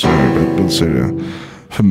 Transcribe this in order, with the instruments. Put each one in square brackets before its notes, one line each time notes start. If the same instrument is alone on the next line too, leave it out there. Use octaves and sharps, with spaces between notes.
[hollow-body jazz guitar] F#2 C#3 E3 G3 B3 C4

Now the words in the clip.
så er det Bills Syria 5